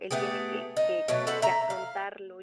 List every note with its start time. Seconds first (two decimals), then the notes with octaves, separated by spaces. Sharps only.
0.11 A3 B3 G4 G#4
0.77 D#4
1.08 B2 F#3 A3
1.27 A4 B4 C5 F#5
1.42 E5 A#5
1.70 F5